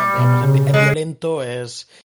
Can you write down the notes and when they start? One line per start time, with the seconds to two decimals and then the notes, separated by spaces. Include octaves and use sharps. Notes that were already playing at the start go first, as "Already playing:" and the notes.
Already playing: G3
0.16 B2
0.45 C#3
0.74 G#3